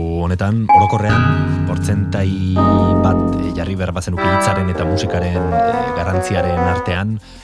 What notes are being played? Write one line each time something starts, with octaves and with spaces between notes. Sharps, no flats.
G#5
F#2 D3 D#3 B3 G#4
F1 G#3 D#4
G3 E4
D#2
F2
F#2
A#3
B3
F#3
C4
B3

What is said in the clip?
honetan, orokorrean, portzentai bat e, jarri behar bazenuke hitzaren eta musikaren e, garantziaren artean,